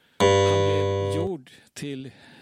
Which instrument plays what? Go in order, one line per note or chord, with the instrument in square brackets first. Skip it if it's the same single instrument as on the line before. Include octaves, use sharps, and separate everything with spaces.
[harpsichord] G2